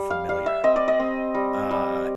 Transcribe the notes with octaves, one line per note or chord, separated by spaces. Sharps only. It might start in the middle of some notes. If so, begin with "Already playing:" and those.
Already playing: G3
F5
G3 F5
E5
C4 D#5
D5
D#5
C4
G3
G3